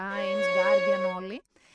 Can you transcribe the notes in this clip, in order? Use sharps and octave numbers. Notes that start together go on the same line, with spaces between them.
C#5